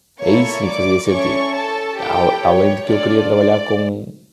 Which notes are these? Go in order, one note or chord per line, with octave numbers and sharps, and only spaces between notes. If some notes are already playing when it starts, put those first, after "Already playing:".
A#3 E4 A4 C#5 C#6
D5 D6
C#4 E4 A4 C#5 C#6
A4 A5
A#3 E4 G4 A4 G5
C#5
D4 F4 A4 D5
D5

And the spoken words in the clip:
Aí sim fazia sentido. Além de que eu queria trabalhar com,